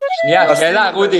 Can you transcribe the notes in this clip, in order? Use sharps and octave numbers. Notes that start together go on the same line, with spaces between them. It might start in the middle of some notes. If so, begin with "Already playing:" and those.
C#5
F#5
E5